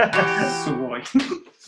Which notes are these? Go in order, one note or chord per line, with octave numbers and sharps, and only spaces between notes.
E3 F#4 G4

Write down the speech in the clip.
Sugoi.